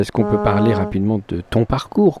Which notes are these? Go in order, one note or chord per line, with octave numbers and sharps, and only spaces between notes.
G#3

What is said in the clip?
est-ce qu'on peut parler rapidement de ton parcours?